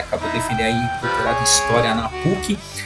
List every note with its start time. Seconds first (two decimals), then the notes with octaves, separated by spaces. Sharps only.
0.22 D#4 E4
0.49 G5
1.03 F3 G3 B4
1.27 G#4 C#5 G#5
2.11 F#4